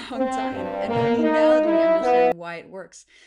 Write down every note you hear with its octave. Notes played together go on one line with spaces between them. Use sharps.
C4
G2
A#3
D#4
E4
B3